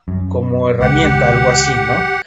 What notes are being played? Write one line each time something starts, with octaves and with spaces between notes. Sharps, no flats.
F#2
C#2 G4 F#5
G#1 C#2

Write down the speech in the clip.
como herramienta, algo así, ¿no?